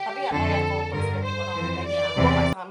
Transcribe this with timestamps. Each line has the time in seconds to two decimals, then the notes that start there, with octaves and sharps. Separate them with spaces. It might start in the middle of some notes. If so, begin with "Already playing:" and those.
Already playing: G4
0.31 F2 D3 A4
0.93 G2 D3 A#4
1.24 C5
1.55 F2 E3
1.86 D5
2.17 E2 C3 E3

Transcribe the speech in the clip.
ya. Tapi nggak tahu ya kalau perspektif orang lain lagi. Iya. kalau gue nggak sangat